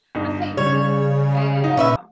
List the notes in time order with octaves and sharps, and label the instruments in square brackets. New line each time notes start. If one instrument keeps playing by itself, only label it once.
[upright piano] G1 D#4
[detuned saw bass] C#3 [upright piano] G3 [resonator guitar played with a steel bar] C#5
[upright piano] D#4
[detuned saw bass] A#2 [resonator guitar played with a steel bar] C#4 B4 E5